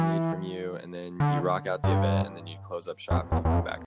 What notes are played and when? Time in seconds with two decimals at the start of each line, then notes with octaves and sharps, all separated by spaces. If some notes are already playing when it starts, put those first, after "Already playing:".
Already playing: E3
1.20 D3
1.84 G2
3.11 F2
3.32 E2
3.45 E2
3.53 F2